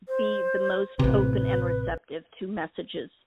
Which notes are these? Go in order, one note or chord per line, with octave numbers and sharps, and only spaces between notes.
C5
A1 C3 B4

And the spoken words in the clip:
be the most open and receptive to messages